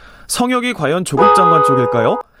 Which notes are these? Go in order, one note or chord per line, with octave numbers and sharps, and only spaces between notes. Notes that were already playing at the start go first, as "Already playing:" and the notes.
G#4 B4 A#5 D#6